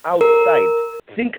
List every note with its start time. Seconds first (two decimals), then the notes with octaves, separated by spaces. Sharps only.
0.21 A#4